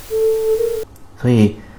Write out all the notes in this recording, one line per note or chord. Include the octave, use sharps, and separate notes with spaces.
A4
A#4